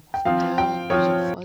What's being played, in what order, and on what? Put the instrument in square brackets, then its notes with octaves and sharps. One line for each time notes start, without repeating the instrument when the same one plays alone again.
[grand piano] G5
[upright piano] F3 C4 F4 [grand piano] F5
[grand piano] G5
[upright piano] F3 C4 F4 [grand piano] C#5